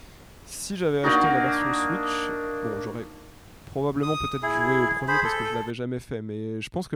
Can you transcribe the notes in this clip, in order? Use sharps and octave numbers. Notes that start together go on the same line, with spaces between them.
A#3 D4 D#4 F#4
D#6
E4 G#4
G#4 C5 B5
A4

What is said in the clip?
si j'avais acheté la version Switch, bon, j'aurais probablement peut-être joué au premier parce que je l'avais jamais fait, mais je pense que